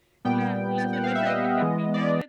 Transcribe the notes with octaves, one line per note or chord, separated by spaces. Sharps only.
A#2 G3 B3 G5
F#5
F5
E5
D#5
E3 G#3 B3
D5